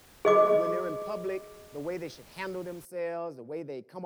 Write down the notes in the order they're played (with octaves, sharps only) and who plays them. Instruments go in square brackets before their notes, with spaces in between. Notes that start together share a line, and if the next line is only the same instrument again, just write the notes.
[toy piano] G#4 D#5 D6